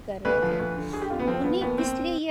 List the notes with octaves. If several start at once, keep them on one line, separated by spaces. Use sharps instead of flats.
D2 B4
F3
D2
D3
D3 G#4
G4
F2 F4
B3
F3 C4
F3 B3
D#2 B3
D#2 C4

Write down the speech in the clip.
कर रहे थे। उन्हें इसलिए ये